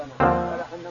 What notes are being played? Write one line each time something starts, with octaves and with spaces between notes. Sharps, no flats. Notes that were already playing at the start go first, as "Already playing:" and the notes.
D#2 D3 F3 C4